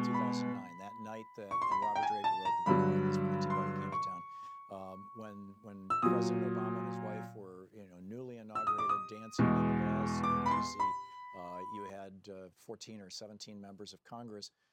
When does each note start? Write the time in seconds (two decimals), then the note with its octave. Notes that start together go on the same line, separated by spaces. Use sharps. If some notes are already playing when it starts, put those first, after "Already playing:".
Already playing: B2 G#3
0.14 B5
1.51 C#6
1.62 C6
1.71 B5
1.82 A#5
1.96 G5
2.03 G#5
2.24 A5
2.45 A#5
2.66 G2 D3 F#3 B5
3.50 C6
3.92 C#6
5.90 E6
6.02 A#2 F#3 D#6
8.55 E6
8.67 D#6
8.78 D6
8.89 D#6
9.39 E2 B2 G#3
10.23 D6
10.46 B5
10.51 C6
10.80 B5